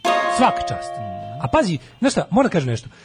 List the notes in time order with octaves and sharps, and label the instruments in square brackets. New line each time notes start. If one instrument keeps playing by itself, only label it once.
[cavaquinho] F4 C#5 D#5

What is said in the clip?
svaka čast. A pazi, znaš šta, moram da kažem nešto.